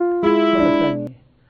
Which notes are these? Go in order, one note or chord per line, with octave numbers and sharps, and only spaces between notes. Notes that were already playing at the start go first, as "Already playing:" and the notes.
Already playing: F4
G#3 E4
D4